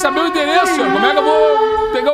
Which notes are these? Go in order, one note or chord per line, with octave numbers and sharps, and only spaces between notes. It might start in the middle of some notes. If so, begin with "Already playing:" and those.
Already playing: F#4
F#4
G4
A4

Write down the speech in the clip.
saber o endereço, senhor. Como é que eu vou pegar